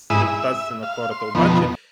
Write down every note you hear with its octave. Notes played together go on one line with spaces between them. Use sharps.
G#2 E4 G#4 B5 D#6 E6
E5
F5
C6
F2 B2 D#3 F3 B3